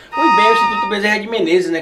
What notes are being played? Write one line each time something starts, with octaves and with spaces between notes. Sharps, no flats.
A#5 D#6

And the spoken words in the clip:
O IBEM é o Instituto Bezerra de Menezes, né?